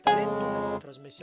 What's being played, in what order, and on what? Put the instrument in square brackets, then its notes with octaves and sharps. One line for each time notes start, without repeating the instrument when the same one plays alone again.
[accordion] F2 C#3 G#3 [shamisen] G#4